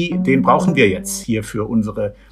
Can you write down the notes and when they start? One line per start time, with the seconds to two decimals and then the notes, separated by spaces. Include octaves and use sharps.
0.11 F#3
0.61 F#3
0.67 G3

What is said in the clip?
den brauchen wir jetzt hier für unsere